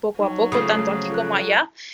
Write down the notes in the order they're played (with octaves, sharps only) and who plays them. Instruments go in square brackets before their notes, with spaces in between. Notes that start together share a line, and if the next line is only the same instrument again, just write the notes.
[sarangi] F#3 [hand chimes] D#4
[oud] C#3 F3 A3 [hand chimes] D#6 C7
[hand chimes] F4 A4 F#6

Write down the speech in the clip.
poco a poco, tanto aquí como allá.